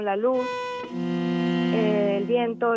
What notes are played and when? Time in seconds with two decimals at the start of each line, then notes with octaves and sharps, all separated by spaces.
0.37 B4
0.90 F3 B3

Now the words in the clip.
la luz, eh, el viento